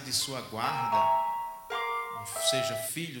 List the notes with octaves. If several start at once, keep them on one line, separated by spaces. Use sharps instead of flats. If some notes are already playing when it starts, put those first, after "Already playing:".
C6
A#3 G5 G#5 E6
E5 G#5 A#5 C#6
A#4 F5 C6 D6
E5 G5